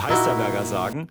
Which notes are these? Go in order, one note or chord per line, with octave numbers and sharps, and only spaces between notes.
A#2 D#4 E4 F#4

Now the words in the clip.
Heisterberger sagen,